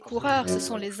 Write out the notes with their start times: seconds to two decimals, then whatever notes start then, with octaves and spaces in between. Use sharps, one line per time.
0.12 E2
0.18 C3
0.25 A#2
0.31 G2
0.38 F#2